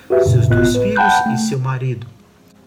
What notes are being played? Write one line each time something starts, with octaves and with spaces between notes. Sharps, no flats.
F#4 G4 B4 E5
F#2 A#2 C#3
G#1 A2 B3 F4 D#5 F#6
B4
F#5 G5 A5 B5 F#6 G6
A3